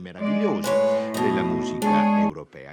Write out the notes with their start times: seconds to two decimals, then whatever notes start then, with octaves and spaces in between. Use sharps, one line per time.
0.18 G#3 D5
0.64 A2 G#3 B4 C#5
1.14 B2 D#4
1.82 G#3 D4 G#4 C#5